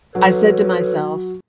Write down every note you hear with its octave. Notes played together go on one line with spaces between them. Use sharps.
F#3 A4 B4 C#5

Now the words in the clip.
I said to myself,